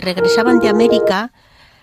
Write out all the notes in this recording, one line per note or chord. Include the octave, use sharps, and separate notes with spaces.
A#4
F4
G#4
A#4
D#5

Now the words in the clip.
regresaban de América